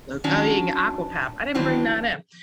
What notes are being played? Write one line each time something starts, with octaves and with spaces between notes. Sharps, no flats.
D#3 F#3 C#4 D4 F#4
D#3 E3 F#3 C4 D4 E4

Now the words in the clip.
oh, you can Aquapap. I didn't bring that in.